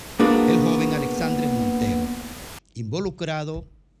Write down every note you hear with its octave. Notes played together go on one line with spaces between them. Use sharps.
A#3 B3 D4 F#4 G#4 A#4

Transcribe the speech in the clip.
el joven Alexandre Montero, involucrado